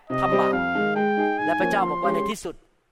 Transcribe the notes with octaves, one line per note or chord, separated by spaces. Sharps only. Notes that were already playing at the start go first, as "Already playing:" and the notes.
C3 D#5
G3 C4 G4
F2 F5
D#3 G#3 D#4
G#3 G5
D#4 G#4
G#2 G#5
F3 A#3 C#4
F3 C6
G#3 C#4 G4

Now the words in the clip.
ทำบาปและพระเจ้าบอกว่าในที่สุด